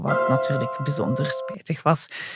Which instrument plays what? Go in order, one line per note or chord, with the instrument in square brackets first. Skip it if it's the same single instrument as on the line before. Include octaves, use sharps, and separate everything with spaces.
[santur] C5 E5 F5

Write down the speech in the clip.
Wat natuurlijk bijzonder spijtig was.